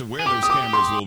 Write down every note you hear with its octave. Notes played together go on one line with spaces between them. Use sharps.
G#4
G4 D6
D#6
D6
C6